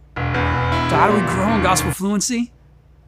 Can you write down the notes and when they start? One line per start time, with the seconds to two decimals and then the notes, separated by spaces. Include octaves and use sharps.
0.16 E1
0.34 E2
0.54 E1
0.72 E4
0.91 G3
1.10 A#2
1.29 E1
1.48 D#2
1.67 E1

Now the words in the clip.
So, how do we grow in gospel fluency?